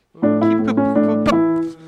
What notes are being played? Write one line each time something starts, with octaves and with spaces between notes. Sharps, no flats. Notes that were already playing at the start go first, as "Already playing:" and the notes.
A2 D4
E4
A2
C#4
A2 D4
E3 E4